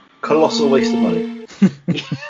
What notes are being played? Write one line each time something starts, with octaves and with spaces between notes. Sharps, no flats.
A#3 A4